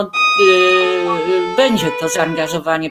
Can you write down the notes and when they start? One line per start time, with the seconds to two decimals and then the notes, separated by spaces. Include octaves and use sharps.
0.14 D#6
0.83 A4
1.80 B4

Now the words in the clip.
e, będzie to zaangażowanie